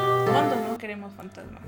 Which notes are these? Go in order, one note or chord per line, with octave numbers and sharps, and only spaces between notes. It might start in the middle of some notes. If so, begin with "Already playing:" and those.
Already playing: B2 G4
G#3 C4 F4 A4